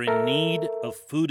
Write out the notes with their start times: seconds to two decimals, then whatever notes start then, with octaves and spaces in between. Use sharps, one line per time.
0.07 A4 A#4 E5